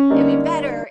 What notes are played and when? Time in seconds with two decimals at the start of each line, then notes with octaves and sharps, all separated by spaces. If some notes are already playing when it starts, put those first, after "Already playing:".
Already playing: C#4
0.10 D3 G3 A#3 D#4